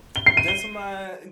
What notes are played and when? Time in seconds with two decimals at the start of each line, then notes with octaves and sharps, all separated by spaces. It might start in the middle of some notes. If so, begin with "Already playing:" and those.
0.16 G7
0.26 C7
0.37 D#7
0.48 G7